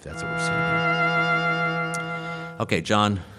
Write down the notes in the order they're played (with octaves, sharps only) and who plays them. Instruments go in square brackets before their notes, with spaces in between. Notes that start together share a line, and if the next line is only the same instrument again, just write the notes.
[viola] E3 F5